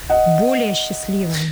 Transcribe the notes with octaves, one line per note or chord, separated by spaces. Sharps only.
D#5 F#5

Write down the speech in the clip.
более щасливим.